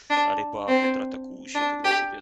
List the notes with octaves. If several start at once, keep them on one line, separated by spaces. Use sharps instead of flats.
D4
C4
D4
G4